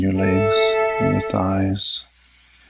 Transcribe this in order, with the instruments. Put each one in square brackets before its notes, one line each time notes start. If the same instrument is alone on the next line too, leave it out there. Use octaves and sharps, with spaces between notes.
[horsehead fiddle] A4 E5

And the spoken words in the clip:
your legs and your thighs,